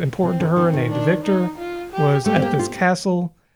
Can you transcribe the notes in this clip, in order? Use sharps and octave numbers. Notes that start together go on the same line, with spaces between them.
C3 C4
D3
D#3 C4
D#3
D4
D#4
F4
G4
A3 G4
C4
A#3
F4